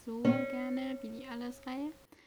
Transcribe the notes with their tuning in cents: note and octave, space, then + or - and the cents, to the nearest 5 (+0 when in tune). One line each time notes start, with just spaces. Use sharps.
C#4 -20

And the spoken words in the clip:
so gerne wie die Alles-Reihe.